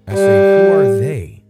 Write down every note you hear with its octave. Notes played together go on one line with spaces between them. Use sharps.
G3